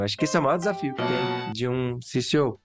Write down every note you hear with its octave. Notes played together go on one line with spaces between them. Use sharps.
C5 D#5
G4
B2 F3 F#3 A#3 C#5 F#5 A5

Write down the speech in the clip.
acho que esse é o maior desafio que tem de um CCO.